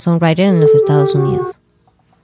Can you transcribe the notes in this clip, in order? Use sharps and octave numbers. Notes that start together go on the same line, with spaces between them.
A4
G4
F#4
F#4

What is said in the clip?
songwriter en los Estados Unidos?